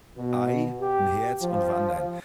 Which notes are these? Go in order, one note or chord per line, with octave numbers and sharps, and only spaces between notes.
B2
G4
F3